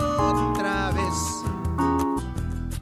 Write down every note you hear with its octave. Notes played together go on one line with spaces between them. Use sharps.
D#6
C#6
A#3 D#4 G#4 G#5 C6
A#5 C#6
C#4 F4 G#4 A#5 C#6